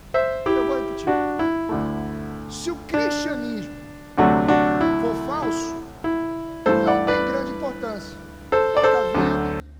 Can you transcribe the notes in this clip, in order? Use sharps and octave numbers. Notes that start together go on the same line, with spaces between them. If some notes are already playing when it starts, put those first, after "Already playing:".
C5 E5
E4 G4
D4 F#4
E4
D2 D3 A3
D4
D2 C3 F#3 A3 D4 F#4
D4 F#4
E4
E4
E4
G2 E3 A3 A4 C5
D5 F#5
B4 D5
A4 C5
D5
A4 C5
D2 D3 F#3 A3